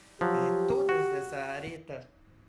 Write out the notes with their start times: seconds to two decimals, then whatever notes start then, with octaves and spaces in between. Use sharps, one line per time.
0.21 F3 F#3 G4
0.89 F#4